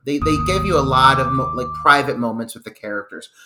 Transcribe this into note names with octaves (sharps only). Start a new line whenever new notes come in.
G#1 D#2 D#6
D6